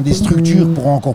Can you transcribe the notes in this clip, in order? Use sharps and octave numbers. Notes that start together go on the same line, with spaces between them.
F#3
G#3
E3